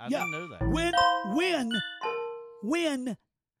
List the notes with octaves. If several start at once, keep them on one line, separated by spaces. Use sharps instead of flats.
D6
A1 E4
C5 F5 B5 G6
F#6 A6
A#4 A5 C6